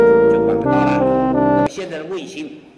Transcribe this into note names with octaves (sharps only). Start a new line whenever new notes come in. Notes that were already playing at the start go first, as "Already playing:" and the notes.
Already playing: A1 A2 G3 A#3 A#4
C2 C3 D#3 G3 D4
C4
D4